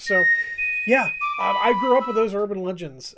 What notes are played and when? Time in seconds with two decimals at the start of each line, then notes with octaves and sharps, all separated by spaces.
0.07 A#6
0.58 D#7
1.21 D6
1.39 B5
2.01 E6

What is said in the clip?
So, yeah, um, I grew up with those urban legends.